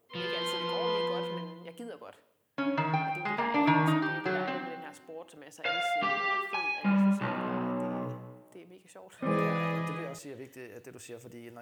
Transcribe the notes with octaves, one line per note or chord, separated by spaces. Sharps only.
F3 B4 C6
C#4
D#3
G5
G#3
A#3
D4
D#3
D#4
G4
F#3
C4
F5
G4
G#5
G3
B1
E3 G#3 C4 G#4 B4 D5 D#5